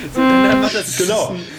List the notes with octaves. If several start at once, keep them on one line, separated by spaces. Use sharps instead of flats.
C4